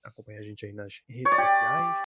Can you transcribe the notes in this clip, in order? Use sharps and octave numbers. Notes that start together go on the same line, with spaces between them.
C#5
D5
G4